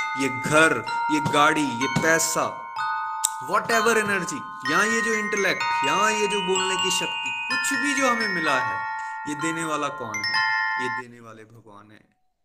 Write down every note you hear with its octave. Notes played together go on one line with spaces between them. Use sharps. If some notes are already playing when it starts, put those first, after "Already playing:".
Already playing: A5 D#6 F#6 C7
A#5 F6
C6 F#6 C#7
A5 D#6 F#6
C6 D#6 F#6
C6 D#6 F#6 A#6
A#6
C7
C#7
A#5 D#6 F#6 D#7
F7
D#7
F#7
A5 C#6 F#6 F7
F7
D#7
D#7
C6 F6 A6
A#6
C#7
A#6
A5 C#6 F6
C6 F6
C7
A#6
A5 C6 F6 A6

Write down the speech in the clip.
ये घर, ये गाड़ी, ये पैसा वॉट एवर एनर्जी या ये जो इंटेलेक्ट या ये जो बोलने की शक्ति, कुछ भी जो हमें मिला है, ये देने वाला कौन है? ये देने वाले भगवान है।